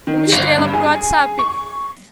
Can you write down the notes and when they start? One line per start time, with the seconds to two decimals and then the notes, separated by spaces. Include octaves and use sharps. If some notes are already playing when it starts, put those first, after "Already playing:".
0.07 D#3
0.32 G1
0.58 G2
0.73 G#4
1.39 C#6